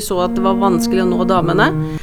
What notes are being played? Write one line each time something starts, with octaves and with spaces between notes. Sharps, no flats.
A#3
D#3